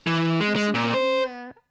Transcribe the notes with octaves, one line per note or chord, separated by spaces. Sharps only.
E3
G#3
G#3
A#2
C5